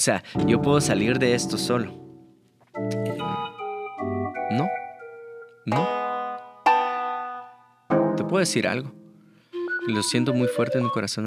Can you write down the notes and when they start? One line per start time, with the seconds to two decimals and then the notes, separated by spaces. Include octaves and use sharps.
0.35 C2 F#2 D3
2.76 A#2 G3 D4 A4 E5
3.19 A#4 G#5 B5 D#6
3.58 G#4 G5
3.99 G2 G#3 B3 F#4 G4 E5
4.35 B4 E5 F#5 G5
5.00 A#4
5.72 G#3 B3
6.66 B3 G5 A5
7.90 D#3 E3 G#3 C4 D#4
9.53 F4
9.69 F#6
9.80 F4
9.93 B5
10.11 D#4
10.28 D5
10.39 B4
10.55 D5
10.70 C5
10.82 C#6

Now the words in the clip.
sea, yo puedo salir de esto solo. Em, no, no. Te puedo decir algo, lo siento muy fuerte en mi corazón